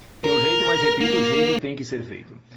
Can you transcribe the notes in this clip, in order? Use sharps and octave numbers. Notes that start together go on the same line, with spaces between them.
A#4
A#3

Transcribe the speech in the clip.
tem um jeito, mas repito, o jeito tem que ser feito.